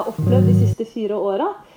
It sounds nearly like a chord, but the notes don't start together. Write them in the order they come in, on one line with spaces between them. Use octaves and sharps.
D#3 G#2 F#3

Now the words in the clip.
har opplevd de siste fire åra.